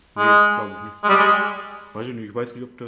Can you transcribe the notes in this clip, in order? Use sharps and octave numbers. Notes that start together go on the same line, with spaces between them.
G#3
G#3
G3
G#3